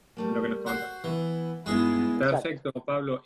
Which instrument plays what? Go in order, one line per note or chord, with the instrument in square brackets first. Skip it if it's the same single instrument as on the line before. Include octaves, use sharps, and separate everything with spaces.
[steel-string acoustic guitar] G3 A3 A#3
[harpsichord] F#4 C5
[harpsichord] E3 [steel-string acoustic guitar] B3 E4
[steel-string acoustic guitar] G2 B2 D#4 [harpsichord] G#3 G#4 [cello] B3 E4